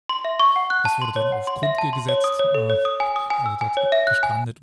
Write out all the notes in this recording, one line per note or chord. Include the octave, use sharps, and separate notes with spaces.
C6
E5
C#6
F#5
F#6
A5
C6
C#5
F#5
C6
E5
A5
C6
C#5
D#6
C#5
A4
C#5
D#6
G#5
D#6
G#5
E6
G#5
C#5
E5
F#6
G#5